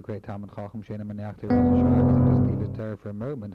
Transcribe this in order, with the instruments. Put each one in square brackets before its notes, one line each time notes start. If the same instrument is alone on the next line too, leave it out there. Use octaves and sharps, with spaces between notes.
[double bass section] F1 G2 [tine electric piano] B3